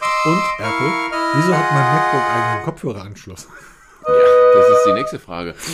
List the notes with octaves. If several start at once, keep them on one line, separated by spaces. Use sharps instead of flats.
D#5 C6 D6 E6
E4 A#4 F5 C#6 F6
E4 D#5 F6
F4 G#4 D#5 F#5
B4 D#5